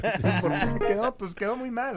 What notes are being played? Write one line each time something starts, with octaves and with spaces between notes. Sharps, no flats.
A2 F#3 D5
D3
C#2 G#2 A#3
G#4 A#4 F5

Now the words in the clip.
quedó, pues quedó muy mal.